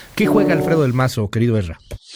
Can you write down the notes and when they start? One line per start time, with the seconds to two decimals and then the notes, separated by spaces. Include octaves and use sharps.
0.21 F#2 D3 F#3 D4 F#4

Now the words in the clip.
¿Qué juega Alfredo del Mazo, querido Erra?